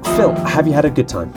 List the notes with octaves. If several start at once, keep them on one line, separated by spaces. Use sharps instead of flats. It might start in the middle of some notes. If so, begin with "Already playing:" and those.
D#2 F3 D#5 E5 B5